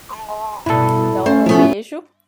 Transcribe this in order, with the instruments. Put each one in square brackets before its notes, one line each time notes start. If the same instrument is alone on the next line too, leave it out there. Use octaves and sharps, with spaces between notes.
[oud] G2 B2 [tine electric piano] E4 A4
[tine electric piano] A3 [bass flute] C#4 [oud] C5
[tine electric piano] F3 A3 [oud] B3 E4